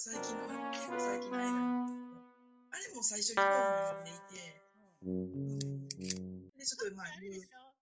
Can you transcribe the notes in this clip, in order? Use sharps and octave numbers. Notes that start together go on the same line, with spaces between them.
F2 B2 C4 D4 A#4
A#3 C#4
B2 B3 F4 B4
B3
G3
F#2
C#3
F#2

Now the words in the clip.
最近の、結構最近の映画なんですけど。あれも最初に本を読んでいて、うん。うん。で、ちょっとまああ、れでしょ？